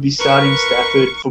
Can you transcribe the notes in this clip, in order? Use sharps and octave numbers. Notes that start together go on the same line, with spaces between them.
A#4 B4 C#6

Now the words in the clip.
be starting Stafford for